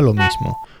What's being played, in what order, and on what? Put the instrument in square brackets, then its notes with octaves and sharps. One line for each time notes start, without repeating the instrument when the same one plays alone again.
[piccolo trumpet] F#4 [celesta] A5